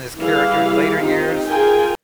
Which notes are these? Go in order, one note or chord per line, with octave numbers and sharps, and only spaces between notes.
E3 G3 E4 G#4 F5
C4 D#4 F4 G4
F4 G#4 A#4 G5 G#5